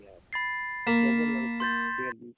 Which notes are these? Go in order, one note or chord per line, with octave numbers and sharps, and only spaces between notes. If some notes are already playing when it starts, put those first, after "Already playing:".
B5 A6 C7
A#3 B6 E7
C6 G6 A6